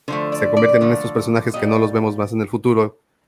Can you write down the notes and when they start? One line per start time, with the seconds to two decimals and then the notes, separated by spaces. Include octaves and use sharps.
0.08 D3 F3 A3 C5
0.32 D5
0.57 D5
0.81 D3 F3 A3
1.54 A#2 G3 D#5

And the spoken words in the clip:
se convierten en estos personajes que no los vemos más en el futuro.